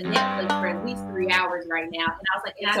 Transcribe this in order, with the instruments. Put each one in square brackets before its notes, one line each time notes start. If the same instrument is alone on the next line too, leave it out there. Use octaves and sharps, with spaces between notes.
[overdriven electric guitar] F2
[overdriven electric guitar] G2 [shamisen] C4
[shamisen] D4